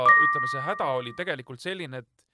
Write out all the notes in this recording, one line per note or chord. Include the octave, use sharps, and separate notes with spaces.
D6 A#6